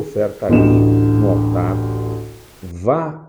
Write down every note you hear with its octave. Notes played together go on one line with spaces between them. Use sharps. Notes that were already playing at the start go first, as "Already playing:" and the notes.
A1 D2 D#5 E7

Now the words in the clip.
oferta ali no altar, vá